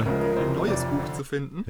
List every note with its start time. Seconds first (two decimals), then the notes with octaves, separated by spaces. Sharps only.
0.05 D2 C#3 F3 G#3 A#4
0.21 A#4
0.36 F2 C3 E3 C5
0.67 F1 F2 C3 D5
1.00 D3